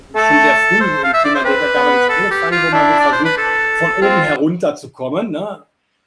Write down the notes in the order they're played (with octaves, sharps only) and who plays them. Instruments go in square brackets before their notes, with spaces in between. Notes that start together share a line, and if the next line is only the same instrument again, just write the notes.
[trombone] A3 [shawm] A4
[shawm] C5
F5
E5
D5
C5
[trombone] C4 [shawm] B4
[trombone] B3
[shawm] A4
G4
F4
[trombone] D4 [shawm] E4
[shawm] D5
C5
B4
A4
[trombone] C4 [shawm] F4